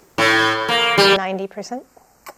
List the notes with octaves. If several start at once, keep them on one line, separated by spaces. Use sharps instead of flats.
A2
A#3
G3